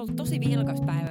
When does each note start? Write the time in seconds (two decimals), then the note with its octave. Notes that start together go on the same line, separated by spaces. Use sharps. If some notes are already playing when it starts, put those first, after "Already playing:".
Already playing: A3
0.08 E3 B3
0.27 C#3
0.45 C#3 C#4
0.64 C#3
0.82 D3